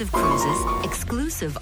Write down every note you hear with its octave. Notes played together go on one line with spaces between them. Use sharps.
G#2 F3 A#3 C#4 E4 C6
C#6
C6
A#5
C6
C#6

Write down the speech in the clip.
of cruises, exclusive